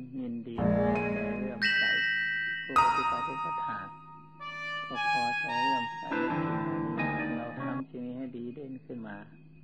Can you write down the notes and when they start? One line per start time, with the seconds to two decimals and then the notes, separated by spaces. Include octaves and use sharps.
0.58 A#1 G#3
0.96 D#7
1.62 G6 A#6 B6 E7 F#7
2.76 A#5 D#6
4.41 D5
4.96 G#5
5.49 A#5
6.11 D4 E4 B4 C5 A5
6.30 G2 D3 E3 C4
6.96 D2 A#3 D#4 G4 D#5 G#5
7.19 D5
7.57 C3 C#4